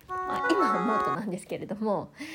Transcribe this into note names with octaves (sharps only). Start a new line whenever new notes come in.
F#4
C#4
F#4 B4
A4
C#4 G#4
F#4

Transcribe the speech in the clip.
まあ、今思うとなんですけれども